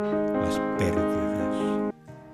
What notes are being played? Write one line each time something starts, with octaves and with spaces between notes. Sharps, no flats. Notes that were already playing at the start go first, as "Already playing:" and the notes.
Already playing: G#3
D#4
C4
C4
G#3
D#4
G#3
C4
G#3